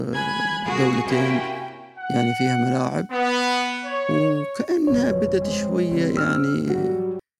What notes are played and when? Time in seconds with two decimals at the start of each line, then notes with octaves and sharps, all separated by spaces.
0.14 G#5 B5 F#6 G#6
0.65 A#3 F#4 G#4 G#5 C#6
1.06 C3 A#3 C#4 E4 F#4 G5
1.98 F#5
3.12 B3
3.85 C#5
4.87 G1 F2 B2 C#5
5.39 G#3 C4
5.88 C#2 G3 C4
6.17 G#2 E6 F6
6.70 F#3 G3 F#4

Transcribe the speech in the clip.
آه، دولتين. يعني فيها ملاعب وكأنها بدت شوية يعني